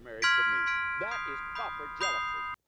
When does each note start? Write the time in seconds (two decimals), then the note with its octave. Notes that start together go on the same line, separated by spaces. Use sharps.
0.22 C6 F6 G#6 B6 D7
0.66 C6 F6 G#6 B6 D7
1.11 B5 D#6 G6 C7 F7
1.55 B5 D#6 G6 C7 F7
2.01 B5 D#6 G6 C7 F7